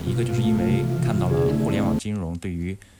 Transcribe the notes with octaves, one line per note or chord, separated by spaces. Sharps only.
B2 F4
B2
A3
A3
C3
E3
C3
C3
D3 G#4
A3 E4
D3
C4
A3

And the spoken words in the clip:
一个就是因为看到了互联网金融对于